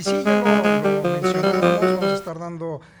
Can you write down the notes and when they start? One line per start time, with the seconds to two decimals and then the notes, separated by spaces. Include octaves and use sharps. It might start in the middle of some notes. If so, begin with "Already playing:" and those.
0.06 G3
0.26 G#3
0.45 G#3
0.64 G#3
0.84 G3
1.04 F3
1.23 F#3
1.34 F#3
1.43 G3
1.53 F#3
1.62 F3
1.82 F#3
2.01 G3